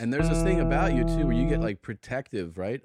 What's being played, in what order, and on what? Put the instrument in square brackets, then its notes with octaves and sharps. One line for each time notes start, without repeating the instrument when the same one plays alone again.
[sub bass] E1 [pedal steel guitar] E3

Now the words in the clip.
And there's this thing about you too, where you get like protective, right?